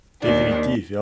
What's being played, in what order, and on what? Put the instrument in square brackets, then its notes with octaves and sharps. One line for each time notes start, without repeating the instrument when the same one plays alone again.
[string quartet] D#2 D#3 D4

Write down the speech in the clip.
Definitiv, ja.